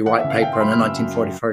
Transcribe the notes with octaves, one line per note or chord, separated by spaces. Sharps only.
E3 F#5
E5
C#3
F5
C#3 G5
C6
F#2 B5
F6
C#3 E6
F#2
F#2